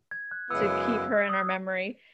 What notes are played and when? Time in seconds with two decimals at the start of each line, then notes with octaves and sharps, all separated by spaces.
0.11 G#6
0.31 F#6
0.50 F#2 C#3 G#3 B3 E4 E6
1.29 D#6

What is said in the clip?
to keep her in our memory.